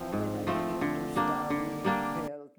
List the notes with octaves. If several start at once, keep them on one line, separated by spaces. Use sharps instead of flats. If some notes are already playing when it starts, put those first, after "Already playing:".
Already playing: F3 C4
G#2
F3 A3 C4
D3
G3 A#3 D4
D3
G3 A#3 D4